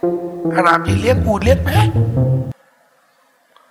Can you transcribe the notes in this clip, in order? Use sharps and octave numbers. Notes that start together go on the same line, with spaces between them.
F3
E3
G2
E2
F2
A2
A#2
C3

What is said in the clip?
อาหรับจะเลี้ยงอูดเลี้ยงแพะ